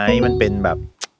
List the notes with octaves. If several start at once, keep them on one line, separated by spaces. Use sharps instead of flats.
B1 A#3 B4
G#1 D2 C4 F#4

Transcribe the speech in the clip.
มันเป็นแบบ